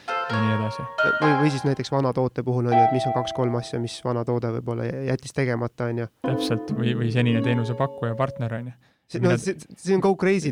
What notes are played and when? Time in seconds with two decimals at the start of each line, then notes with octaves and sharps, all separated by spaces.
0.08 F4 A4 C5
0.29 A#4 C#5
0.98 D#5 F6 F#6
1.22 C4 G5 G#5 C6
2.72 E4 E5 G5
6.24 C4 D#4 F4 A4 B4
6.69 D3 G#3 A3
7.28 A#3 C#4 C#5
7.42 G#4 A5
7.69 C#5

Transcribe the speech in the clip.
ja nii edasi. või, või siis näiteks vana toote puhul on ju, et mis on kaks-kolm asja, mis vana toode võib-olla jättis tegemata, on ju. täpselt, või, või senine teenusepakkuja, partner, on ju see, no see, see on go crazy